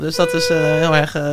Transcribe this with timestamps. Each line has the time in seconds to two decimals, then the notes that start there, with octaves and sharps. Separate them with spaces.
0.15 B4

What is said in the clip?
Dus dat is eh, heel erg